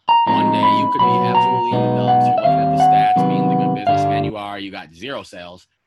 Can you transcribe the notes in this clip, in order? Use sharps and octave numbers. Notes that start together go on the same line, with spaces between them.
A#5
A2 F3 G#3 C4 D#4 A#5
B5
B1 A#2 F#3 B3 B5
A#5
B1 B2 G#3 B3 D#4
F#5
E5
D#2 D#3 G3 C4 F5
F#5
C3 D#3 F#3 B3
G2 D3 G3 F5